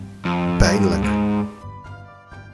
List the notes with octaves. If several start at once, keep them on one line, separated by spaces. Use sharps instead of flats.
F2
G2
G#2